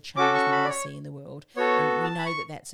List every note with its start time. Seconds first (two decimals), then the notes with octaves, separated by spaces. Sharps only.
0.17 C#4 F#4 A4 D6
0.34 C#6
0.52 B5
0.65 D5
0.69 C#5
1.56 B3 F#4 A4 C#5
2.03 A5
2.19 B5
2.26 C#6